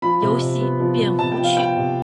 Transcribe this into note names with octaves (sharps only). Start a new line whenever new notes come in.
F3 B5
C3
C3
B3
F3
C3
C3 A5
G5
F3
F5
B3 G5
C3